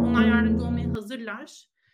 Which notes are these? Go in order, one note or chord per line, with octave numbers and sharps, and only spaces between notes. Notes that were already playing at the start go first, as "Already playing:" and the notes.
Already playing: E2 C#3 F3 A#3
A3